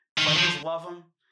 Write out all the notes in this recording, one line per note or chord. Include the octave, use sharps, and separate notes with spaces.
D#3
D#3
F3